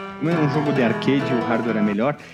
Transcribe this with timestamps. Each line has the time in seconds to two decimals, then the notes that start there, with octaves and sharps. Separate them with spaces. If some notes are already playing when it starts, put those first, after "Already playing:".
Already playing: G3
0.31 E2 B2
0.54 A#3
0.66 A3
0.76 E2 B2 G#3
1.19 A2 E3 A3
1.30 A#3
1.41 B3
1.63 A2
1.68 E3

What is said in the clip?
como é um jogo de arcade o hardware é melhor,